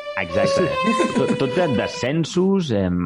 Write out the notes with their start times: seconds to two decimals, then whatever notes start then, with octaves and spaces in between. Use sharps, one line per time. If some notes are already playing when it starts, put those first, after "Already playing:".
Already playing: D5
0.31 C#5
0.74 C5
1.16 B4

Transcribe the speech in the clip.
Exacte. Tot, tot de descensos, eh,